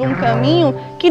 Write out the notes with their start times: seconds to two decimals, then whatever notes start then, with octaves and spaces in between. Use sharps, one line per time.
0.03 C3
0.10 F3
0.17 F#3
0.25 C3